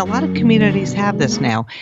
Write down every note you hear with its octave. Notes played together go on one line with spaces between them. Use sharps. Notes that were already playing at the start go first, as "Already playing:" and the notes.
Already playing: F#2
F#2
D3
D4
B2
G#3
A#3